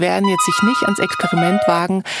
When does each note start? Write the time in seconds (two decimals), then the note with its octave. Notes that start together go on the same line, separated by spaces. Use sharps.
0.24 B5
0.38 D#6
0.52 F6
1.09 D#6
1.23 F5
1.37 F#5
1.51 D#5